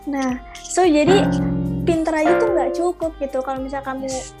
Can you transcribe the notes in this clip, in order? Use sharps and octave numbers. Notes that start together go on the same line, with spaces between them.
C2 F3 C#4 D4 G5
F4 C5 D5 F5